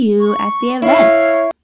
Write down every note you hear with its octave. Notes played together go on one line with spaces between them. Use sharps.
C#6
E4 C#5 F5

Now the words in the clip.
you at the event.